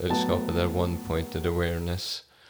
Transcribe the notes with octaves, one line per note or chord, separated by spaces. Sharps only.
A2 F#3 B3 A5